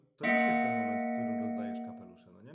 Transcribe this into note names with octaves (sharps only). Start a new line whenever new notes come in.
A#3 D#5 E5 F#5 C#7 D7